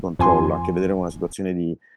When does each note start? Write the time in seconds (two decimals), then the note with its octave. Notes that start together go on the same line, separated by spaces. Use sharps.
0.19 F2 G#5 C6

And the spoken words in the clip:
controllo, ha a che vedere con una situazione di